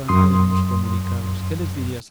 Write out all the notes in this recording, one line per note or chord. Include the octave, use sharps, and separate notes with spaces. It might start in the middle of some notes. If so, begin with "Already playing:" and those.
F#2 C6 D#6